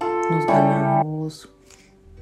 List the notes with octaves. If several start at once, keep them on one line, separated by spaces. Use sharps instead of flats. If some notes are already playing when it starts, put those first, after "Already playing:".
F4 A4
G3 C#4 E4